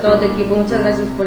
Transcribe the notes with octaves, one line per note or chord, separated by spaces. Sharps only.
C2 A#2 G3 D4 G4
C2 C3 G3 C4 G4